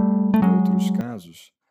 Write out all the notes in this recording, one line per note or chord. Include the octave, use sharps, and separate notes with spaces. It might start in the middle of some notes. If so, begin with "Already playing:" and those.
Already playing: G3 A3
A3
F#3 G#3